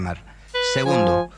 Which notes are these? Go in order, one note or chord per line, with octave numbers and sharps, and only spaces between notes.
B4
F3 G#5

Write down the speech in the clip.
Mar. Segundo,